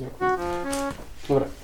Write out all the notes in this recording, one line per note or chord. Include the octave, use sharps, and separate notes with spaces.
F#4
F3
C#4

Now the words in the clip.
Dobre,